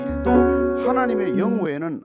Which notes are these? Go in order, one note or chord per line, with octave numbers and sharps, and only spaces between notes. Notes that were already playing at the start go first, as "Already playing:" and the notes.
Already playing: B3 C#4
D2
B3
C#4 F#4
F#4
B4
F#4
G3